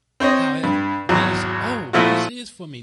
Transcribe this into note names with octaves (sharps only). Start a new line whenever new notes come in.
C4 C5 C#5 D#5
G2
G#1 E2 F#3
A#2 F3 A3 E4 F#4